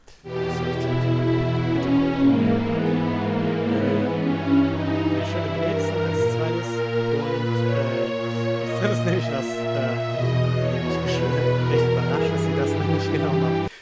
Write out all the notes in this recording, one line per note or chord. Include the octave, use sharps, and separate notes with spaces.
E2 B2 G4
E4
E4
C#4
G#2 E3 A#3
B3
A#3
B3
G2 E3 C#4
D#4
E4
A#4
A#2
A#4
B4
C#5
A#2
D#5
E5
E2 B2 D#5
C#5
B4
A#4
G2 E3 G#4
G4